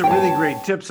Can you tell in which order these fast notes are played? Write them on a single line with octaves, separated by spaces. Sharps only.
G5 C#5 A5